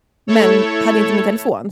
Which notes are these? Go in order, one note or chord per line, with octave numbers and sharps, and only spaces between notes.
A3 E4 A4 C#5